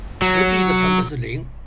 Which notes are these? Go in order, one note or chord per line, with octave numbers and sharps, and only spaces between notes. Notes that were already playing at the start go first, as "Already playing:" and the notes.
F#3